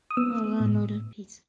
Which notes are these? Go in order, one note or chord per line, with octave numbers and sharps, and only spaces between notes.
D#6
B3 E6
A2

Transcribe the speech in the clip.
Oh, Leute, Peace.